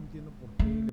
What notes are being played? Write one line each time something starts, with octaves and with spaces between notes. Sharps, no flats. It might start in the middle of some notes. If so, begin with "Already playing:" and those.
Already playing: G#3
A3